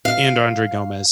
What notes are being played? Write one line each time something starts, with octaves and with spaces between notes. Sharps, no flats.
F5